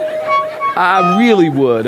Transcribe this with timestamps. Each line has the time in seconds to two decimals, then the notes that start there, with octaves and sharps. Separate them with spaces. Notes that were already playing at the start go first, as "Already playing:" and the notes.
Already playing: D#5
0.28 C#6
0.61 C#6
0.94 F5 D#6
1.12 G5
1.28 G5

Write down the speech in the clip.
I really would.